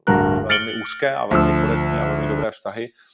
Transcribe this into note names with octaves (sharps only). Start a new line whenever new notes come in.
D1 G2 F#4 A#4 F#6
F6 A6 C#7 D7 F#7 G7
D2 F3 E6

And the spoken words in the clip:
velmi úzké a velmi korektní a velmi dobré vztahy